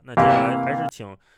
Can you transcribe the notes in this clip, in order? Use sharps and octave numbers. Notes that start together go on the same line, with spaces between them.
C3 E3 A#3 E4 G4 F5